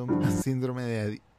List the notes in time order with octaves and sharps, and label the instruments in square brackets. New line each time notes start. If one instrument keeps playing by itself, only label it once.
[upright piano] G2 D3 F3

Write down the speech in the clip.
síndrome, de